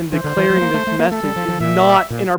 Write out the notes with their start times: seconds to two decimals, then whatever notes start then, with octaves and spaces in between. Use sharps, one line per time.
0.12 E3 C5
0.24 D3
0.37 E3
0.50 F3
0.56 A3
0.62 A#3
0.74 A3
0.87 A3
0.99 A#3
1.11 A3 A4
1.23 G3
1.36 F3
1.48 F3
1.60 A#2 E5
2.10 A#2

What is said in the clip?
in declaring this message is not in our